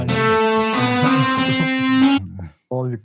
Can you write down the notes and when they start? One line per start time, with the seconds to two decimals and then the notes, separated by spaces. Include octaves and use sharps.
0.09 A3
0.73 B3
1.06 C4
1.38 C4
2.02 C#4